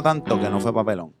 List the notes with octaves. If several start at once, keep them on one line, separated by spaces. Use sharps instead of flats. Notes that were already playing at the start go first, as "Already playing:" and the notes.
Already playing: E3 B3
G2 F#3 B3 D#4 F#4 A4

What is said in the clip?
tanto que no fue papelón.